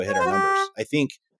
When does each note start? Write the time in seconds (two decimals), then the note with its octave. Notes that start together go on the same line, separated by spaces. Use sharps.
0.08 C#5
0.14 G#5
0.20 C5
0.25 F#4
0.31 G4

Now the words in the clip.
hit our numbers. I think